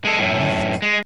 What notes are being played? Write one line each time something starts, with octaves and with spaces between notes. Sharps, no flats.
G#3 A4
F#2 A2
G#3